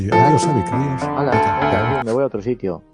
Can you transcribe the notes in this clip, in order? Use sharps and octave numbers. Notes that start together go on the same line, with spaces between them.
F3 A4
F3
F2
D3
D2 A4
D2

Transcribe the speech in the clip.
adiós, Savik, adiós. venga, sí, me voy a otro sitio.